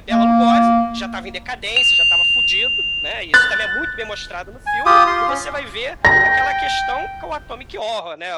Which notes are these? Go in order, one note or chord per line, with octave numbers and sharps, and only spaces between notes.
A#3
F7
F#6 A6
G#5
F4 G4 D#6
F4 C6
C#4
G5 A#6